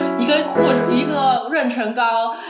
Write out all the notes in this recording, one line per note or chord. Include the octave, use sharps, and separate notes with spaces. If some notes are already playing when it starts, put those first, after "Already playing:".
Already playing: F#3 C#4 E4
E3 G#3 B3 E4